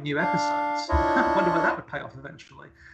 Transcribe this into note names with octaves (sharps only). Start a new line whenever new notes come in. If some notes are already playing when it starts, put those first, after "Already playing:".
D4 F5
D4 E4 F4 C#5 D#5